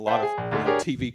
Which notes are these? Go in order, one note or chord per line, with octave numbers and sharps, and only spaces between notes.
C5 E5 F#5 G5 A5
G#4
A#1
D2 G#2 G#3 A3
D4 G4 G#4 A#4 C#5 D5